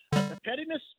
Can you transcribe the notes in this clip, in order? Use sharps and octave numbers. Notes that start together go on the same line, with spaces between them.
D3 G3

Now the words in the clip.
Uh, the pettiness,